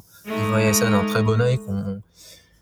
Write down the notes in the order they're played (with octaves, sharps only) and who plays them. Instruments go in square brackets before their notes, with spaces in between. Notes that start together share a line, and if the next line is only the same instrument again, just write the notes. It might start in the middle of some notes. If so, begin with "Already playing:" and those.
[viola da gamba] G#3 A3 D#4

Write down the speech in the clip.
Ils voyaient ça d'un très bon œil qu'on